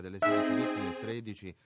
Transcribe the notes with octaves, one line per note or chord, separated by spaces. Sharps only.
C4 D#4 G#4 E5